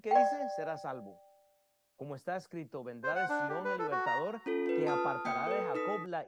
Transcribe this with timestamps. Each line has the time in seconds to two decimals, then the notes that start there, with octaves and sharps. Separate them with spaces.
0.11 D5 G5
3.03 C5
3.16 F#5
3.29 D4
3.50 G4
3.65 B4
3.79 A4
3.92 F#4
4.06 A#5
4.46 C#4 F4 A4
4.66 F4 B4
4.87 A5 D#6 F6
5.25 A#3 G5 D#6 G6 C#7
5.47 A4 B4
5.75 D#4 D#6 B6